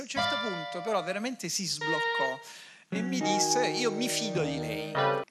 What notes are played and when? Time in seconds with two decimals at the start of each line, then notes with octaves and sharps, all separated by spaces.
0.17 D5 F5 B5
1.81 A#4
2.92 F#3 C#4
3.21 D#3 D#4 F#4 D#5 G#5
3.94 D5
4.35 D#2
4.95 C#3 G3 C4 A4 B4 D#5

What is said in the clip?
A un certo punto, però, veramente si sbloccò e mi disse: Io mi fido di lei